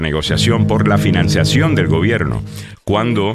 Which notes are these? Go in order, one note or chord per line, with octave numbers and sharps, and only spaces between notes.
G1 G#2 D#3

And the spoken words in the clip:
negociación por la financiación del gobierno cuando...